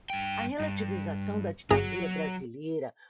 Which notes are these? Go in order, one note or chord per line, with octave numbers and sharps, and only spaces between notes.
G2 G5
G2
G1 F#3 F#4 G#4 A#5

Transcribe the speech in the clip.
A relativização da ditadura brasileira